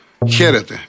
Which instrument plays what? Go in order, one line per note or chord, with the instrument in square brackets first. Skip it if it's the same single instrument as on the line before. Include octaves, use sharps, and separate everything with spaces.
[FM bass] A#2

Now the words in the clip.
χαίρεται.